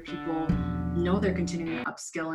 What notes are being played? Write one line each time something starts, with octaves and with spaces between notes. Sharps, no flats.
D3
E2 B2 F3 C#4
A#2 B3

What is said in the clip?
people know they're continuing to upskill